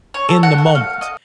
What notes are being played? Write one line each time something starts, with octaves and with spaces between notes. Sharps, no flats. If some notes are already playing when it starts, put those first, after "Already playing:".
C#5
A4
F#5
F#5
F5
D#5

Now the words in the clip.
in the moment.